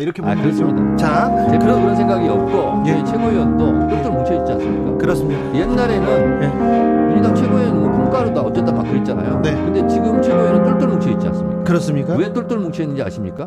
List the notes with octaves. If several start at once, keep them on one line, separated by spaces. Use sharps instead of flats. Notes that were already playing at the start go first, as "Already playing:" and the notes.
G#3
D#4
C#3
C#2
A#3
F4
G3
A#2
F4
G#4
A#3
G3
C#4
G#4
G#3
C#3
A#3
D#2
D#3
D#2
F4
G#4
C4
G3
D#3
C#2
C3
C#2
G3
C#4
C#3
C#2
G4
C5
C4
G3
A#3
D#4
D#3
G#2
F3
G#3
C3
C2
C4
A#2
G3
A#2
D#3
G#3
C3
F2
D#4
G3
A#3
G3
C4
F3
G#3
F3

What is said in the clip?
이렇게 보면 아, 그렇습니다. 되죠. 자, 대표도 그럼- 그런 생각이 없고 예. 저희 최고위원도 똘똘 예. 뭉쳐 있지 않습니까? 그렇습니다. 옛날에는 예. 민주당 최고위원은 뭐 콩가루다 어쨌다 막 그랬잖아요. 네. 근데 지금 최고위원은 똘똘 뭉쳐 있지 않습니까? 그렇습니까? 왜 똘똘 뭉쳐 있는지 아십니까?